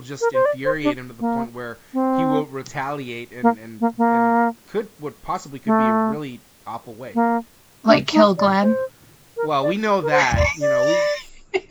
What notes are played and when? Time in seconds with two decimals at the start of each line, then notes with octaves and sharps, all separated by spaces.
0.21 A#4
0.34 C5
0.45 D5
0.65 C5
0.83 D4
1.20 A#3
1.94 C4
3.43 A#3
3.81 A#3
3.98 A#3
5.66 A3
7.15 A#3
7.88 D4
8.13 D#4
8.38 D5
8.62 C5
9.37 A#4
9.62 D5
10.03 A#4
10.11 C5
10.37 D5
10.61 D5